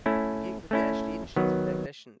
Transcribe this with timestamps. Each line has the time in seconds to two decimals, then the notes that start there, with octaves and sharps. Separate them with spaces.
0.06 A3 C#4 E4
0.71 A3 C#4 E4
1.36 D#3 F#3 B3